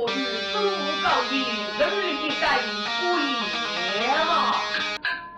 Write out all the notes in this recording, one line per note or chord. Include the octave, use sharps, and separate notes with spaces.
G3
A#3
G#3
G#3
A#3
G#3
A#3
G#3
A#3
G#3
A#3
G#3
G#3
G#3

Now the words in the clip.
与苏高义人力一改不也嘛？